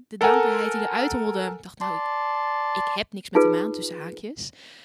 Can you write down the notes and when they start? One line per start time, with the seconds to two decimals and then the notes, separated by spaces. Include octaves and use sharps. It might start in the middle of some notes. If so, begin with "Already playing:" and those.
0.21 A4 A#4 F#5 G#5
1.81 D5 A5 C6
3.35 D#4 F4 G#4 B4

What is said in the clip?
de dankbaarheid die eruit rolde. Ik dacht, nou, ik, ik heb niks met de maan tussen haakjes.